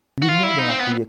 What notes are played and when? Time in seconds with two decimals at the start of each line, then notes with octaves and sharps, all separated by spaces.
0.22 F#4
0.29 F4
0.43 E4
0.59 D#4
0.70 C4
0.81 B3